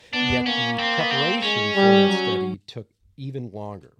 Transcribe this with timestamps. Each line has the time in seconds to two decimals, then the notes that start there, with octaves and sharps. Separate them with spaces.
0.13 B3 D4
0.46 A#3 C#4
0.79 C4
0.99 B3
1.10 C4
1.43 G#3 C#4
1.75 G3
2.08 F#3